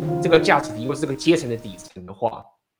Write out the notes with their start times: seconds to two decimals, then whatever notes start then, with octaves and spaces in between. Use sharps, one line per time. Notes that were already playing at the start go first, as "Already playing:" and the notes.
Already playing: D#2 C#3 F3
0.08 F4
0.34 D#4